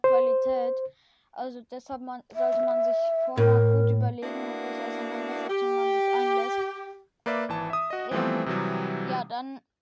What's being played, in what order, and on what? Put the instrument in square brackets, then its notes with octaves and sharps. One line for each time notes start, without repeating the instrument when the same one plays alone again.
[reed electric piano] C5
[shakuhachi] E5
[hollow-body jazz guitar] A2 [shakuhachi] A#4
[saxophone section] A#3 B3 D4 E4 F#4
G4
[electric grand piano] A#3 B4 D5 E5
G#1 E3 A5
E5 D#6
F#4 D#5
E3 F3 G3 A3 C4
C3 E3 F#3 G3